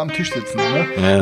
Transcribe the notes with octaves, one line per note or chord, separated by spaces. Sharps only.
D#4
C5
A3 A#3 G4
C4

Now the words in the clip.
am Tisch sitzen. Ne? Ja.